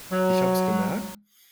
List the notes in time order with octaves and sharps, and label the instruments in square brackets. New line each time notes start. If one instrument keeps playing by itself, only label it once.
[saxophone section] F#3